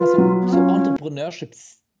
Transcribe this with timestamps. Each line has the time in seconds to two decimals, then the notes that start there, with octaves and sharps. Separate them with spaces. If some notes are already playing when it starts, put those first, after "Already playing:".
Already playing: F4 B4
0.18 F#3
0.42 B3
0.52 C#4 F4